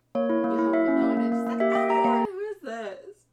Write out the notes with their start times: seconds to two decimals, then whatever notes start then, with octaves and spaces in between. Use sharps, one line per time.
0.15 A#3 C#5
0.29 E4
0.44 A#3
0.59 E4
0.73 E4 E5
0.88 C#4
1.02 A#3
1.17 A#3
1.32 A#3
1.46 A#3
1.60 G4 E5
1.75 A#3 G5
1.89 G4 A#5
2.04 A#3